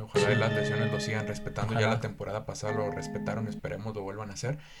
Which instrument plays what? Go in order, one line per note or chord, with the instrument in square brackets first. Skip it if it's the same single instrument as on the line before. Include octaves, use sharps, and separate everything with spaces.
[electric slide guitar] C#3 D#4 C#5 [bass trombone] G#3 [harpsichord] G#4 A5 [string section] D#5 A6
[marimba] D#3 B3 G#4 F5 A5 A6
G#3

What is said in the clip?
Ojalá las lesiones lo sigan respetando. Ya la temporada pasada lo respetaron, esperemos lo vuelvan a hacer.